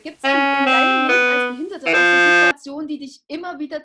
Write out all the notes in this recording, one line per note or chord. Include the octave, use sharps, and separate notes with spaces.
C#4
C4
B3
E3
F3